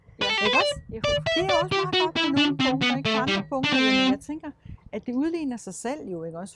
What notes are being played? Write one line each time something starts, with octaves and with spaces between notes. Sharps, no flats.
B4
A4
G4
B4
C5
D5
D5
E5
D5
G4
F#4
E4
D4
C4
B3
A3
G3
D4
C4